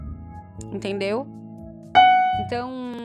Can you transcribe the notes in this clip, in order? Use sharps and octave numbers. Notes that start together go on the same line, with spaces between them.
F#5